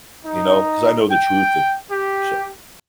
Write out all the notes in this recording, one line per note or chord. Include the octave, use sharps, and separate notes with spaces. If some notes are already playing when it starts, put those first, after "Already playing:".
D#4
G5
G4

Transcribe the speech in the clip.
you know, because I know the truth. And so,